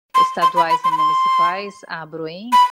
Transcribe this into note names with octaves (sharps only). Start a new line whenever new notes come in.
C6
C6
B5
B5
C6
B5
C6
B5